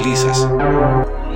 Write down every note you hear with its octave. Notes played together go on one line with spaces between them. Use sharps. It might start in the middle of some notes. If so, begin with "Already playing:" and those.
Already playing: C3
D3
C3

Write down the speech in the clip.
lisas.